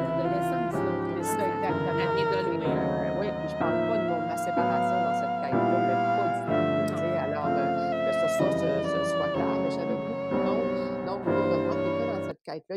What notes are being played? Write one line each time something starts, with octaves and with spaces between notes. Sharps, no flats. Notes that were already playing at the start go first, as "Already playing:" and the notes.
Already playing: C#2 C3 E3 E4
F4
G#2 F3 G#3 C#4 G4
A4
G1 F#2 C#3 E3 A#4
D#2 C#3 F#3 A3 C4 D#5
A2 F3 A#3 D#4 E5
F5
A2 F#3 B3
A#2 G3 B3 E4 F5
G2 D3 F3 A3 E5
E5
C#3 F3 A3 C4 F5
E5
F#1 F2 C#3 E3 G3 D#5
D5
F#1 F#2 C#3 F#3 A3 C#5
C#5
B1 B2 G3 C4
G2 E3 G3 A#3 C5
C#5